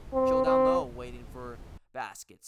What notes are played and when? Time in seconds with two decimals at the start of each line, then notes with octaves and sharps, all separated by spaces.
0.13 C4
0.45 C4